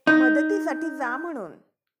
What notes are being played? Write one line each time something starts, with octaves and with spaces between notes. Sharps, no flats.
D#4